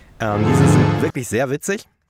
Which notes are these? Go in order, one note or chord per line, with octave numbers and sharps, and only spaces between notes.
E2 G#2 D3 F3 G#4 A4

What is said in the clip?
Ähm, diese sind wirklich sehr witzig.